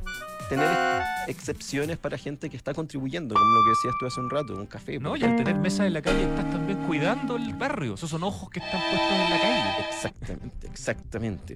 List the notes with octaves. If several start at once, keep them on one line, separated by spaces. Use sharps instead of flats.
D6 F#6
D#5
C4 F#4 F5 F#6
F#5 A5
D6
A#3
G2
D#3 A#3 C#4
E4 D#5 G5 A5